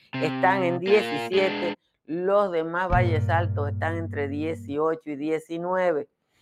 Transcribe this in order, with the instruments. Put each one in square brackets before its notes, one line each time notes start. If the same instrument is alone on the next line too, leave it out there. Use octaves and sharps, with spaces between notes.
[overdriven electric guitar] C3
A#3 F4
G#3 D4
[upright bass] G2 A#2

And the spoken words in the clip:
están en 17. Los demás Valles Altos están entre 18 y 19.